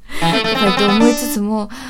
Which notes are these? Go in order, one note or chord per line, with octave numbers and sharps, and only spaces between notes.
E3
A3
A3
C4
B3
C4
B3
D4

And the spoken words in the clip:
とか言って思いつつも、